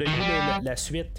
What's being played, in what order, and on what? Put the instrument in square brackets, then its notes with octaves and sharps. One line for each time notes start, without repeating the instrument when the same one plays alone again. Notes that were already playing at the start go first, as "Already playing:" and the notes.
[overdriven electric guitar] D#3
B2
G3